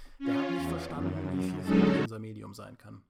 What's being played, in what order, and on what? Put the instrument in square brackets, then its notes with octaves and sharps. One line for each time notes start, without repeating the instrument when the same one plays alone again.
[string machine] C#4 F4
E2
F#2
D3 F#3 G#3 C#4 D#4 A4